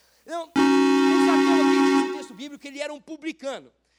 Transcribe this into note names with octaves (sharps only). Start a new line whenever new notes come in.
C#4 D#4 F#4